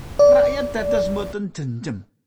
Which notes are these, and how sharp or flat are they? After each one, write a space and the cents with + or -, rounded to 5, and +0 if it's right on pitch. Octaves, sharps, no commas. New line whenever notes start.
D5 -25